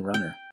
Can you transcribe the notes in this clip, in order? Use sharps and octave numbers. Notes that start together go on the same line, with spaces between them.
G5